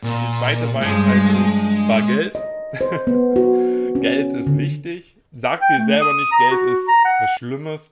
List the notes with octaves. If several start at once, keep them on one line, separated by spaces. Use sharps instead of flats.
A#2
G2 F3 G#3
D#5
C5
B3
F#4
C#4
D3
G5
A3
D#6
A#5
F#4
A#5
F#5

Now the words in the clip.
Die zweite Weisheit ist, spar Geld. Geld ist wichtig. Sag dir selber nicht, Geld ist was Schlimmes.